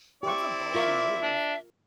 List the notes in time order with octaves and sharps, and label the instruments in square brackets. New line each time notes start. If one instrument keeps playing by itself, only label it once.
[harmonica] C4 E4 D5 [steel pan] G4 C#6
[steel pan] F4 A#4 C#6 [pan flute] E5
[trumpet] D4